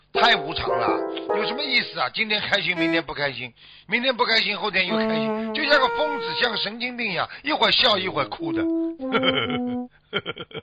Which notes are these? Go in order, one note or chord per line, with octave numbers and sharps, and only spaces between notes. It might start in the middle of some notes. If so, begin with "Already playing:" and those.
G4 A4 B4 F5 G5
F#4 G4 A#4 C5 D5 F5
E4 G4 A4 B4 G5
G#4 A#4 B4 D#5 G#5
E4
A3
A#4
G#2
E4
C4
B3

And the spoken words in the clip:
太无常了，有什么意思啊？今天开心，明天不开心，明天不开心，后天又开心，就像个疯子，像个神经病一样，一会儿笑一会儿哭的。呵呵呵